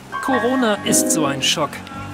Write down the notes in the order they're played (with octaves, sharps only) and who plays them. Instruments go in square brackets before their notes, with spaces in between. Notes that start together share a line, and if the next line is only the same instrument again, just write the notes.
[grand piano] C6 C#6 G6
D#5 G#5 C#6 G#6 A#6
G#3 B3 C4 D#4 E4 F#4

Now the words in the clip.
Corona ist so ein Schock.